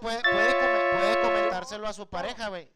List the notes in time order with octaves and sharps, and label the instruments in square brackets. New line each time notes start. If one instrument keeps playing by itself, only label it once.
[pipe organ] F4 C#5 E5 [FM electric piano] A6